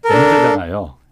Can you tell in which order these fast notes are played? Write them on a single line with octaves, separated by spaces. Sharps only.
A#4 A4 D4